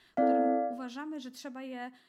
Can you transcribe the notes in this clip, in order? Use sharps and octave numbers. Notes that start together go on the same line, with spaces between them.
C4 E4 A4 D5 F5